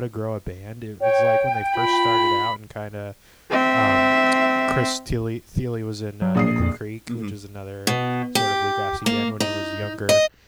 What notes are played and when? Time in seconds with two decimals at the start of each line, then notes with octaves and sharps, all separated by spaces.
1.02 C#5 G5
1.76 F4 B5
3.51 C4 E5
6.22 F#3
6.35 A#1 D#6 C7
6.60 F2
7.87 B2
8.35 G4
9.06 A#3
9.40 D#4
10.09 D#5